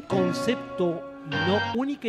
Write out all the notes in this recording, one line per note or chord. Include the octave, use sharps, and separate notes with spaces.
B2 C#4
G2 A#3 A#4 G6